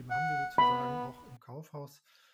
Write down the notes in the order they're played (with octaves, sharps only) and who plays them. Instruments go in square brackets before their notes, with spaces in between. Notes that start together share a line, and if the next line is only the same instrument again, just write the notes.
[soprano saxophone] F#5
[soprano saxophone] B3 [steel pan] B5